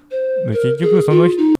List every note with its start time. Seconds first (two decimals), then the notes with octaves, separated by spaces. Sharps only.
0.11 C5
0.53 A#4
0.82 G#4
1.10 F4
1.38 D#4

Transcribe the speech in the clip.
で結局、その